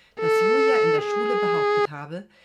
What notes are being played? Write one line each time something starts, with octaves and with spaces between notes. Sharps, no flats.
A4
G#4